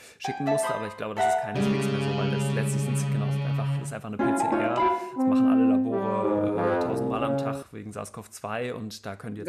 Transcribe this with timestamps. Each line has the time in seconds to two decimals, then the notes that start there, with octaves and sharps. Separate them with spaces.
0.24 G5 G#5
0.46 D5 E5 A5
0.63 C5 B5 C6 D#6
1.17 A4 E5 F#5 A#5
1.56 C#3 G3 G#3
4.19 C#4 E4 F4
4.38 E4 G#5 A5
4.52 D#4 F4 C#5 E5
4.66 E4
4.77 F#4 F5 B5
5.18 C4
5.90 G3
6.24 G#2
6.55 F2
6.86 C2
7.19 C#3